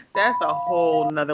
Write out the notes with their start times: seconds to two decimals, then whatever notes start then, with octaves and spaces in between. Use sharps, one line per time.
0.15 B5
0.41 F5
0.67 F5
0.93 F5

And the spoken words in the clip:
that's a whole nother